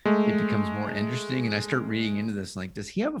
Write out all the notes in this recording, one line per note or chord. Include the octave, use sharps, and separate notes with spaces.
G#3 A3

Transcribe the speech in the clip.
it becomes more interesting and i start reading into this like does he have a